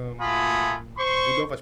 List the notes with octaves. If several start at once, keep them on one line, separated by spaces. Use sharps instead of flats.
A3 F4 F#4 G#5 B5 D#6
C5 C6 C#6